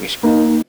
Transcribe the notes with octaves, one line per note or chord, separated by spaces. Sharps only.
A#3 D#4